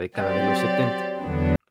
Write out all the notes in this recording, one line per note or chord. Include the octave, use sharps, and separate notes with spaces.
F#3 C4 G4 D5
E2 D3 F#3 B3 D4